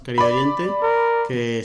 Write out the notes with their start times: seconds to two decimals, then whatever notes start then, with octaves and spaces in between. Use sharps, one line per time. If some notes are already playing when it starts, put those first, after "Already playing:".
0.18 D5 B5
0.82 A#4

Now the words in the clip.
querido oyente que